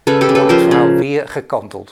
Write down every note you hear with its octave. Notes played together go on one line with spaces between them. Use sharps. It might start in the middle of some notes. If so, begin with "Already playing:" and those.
C#3 A4 B4
G4 A4
C#3
A4 B4
F3 A#4 C5
C#3